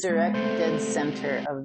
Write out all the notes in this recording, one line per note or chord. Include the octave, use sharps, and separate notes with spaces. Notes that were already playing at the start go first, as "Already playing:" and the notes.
G#3 B3
C3 G#3 A3 C5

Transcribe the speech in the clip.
direct dead center of